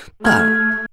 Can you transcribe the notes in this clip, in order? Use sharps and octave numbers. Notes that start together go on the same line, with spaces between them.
A3 F6 G#6